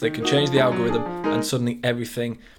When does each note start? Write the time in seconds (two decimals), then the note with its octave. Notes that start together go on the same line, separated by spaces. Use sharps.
0.02 D#3
0.20 A#3 D#4 F#4
0.37 F3
0.55 G#3 D4
0.72 F#3
0.89 D4 G#4
1.06 F3
1.24 G#3 D#4 A#4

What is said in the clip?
They can change the algorithm, and suddenly everything